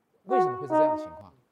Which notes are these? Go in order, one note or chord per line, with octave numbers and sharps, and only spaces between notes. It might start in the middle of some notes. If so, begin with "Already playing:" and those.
F#4
D#4